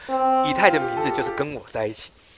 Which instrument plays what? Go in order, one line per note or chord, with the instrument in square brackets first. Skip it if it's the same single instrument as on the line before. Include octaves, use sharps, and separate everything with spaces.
[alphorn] C4
[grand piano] F4
G4
A4
G4
G4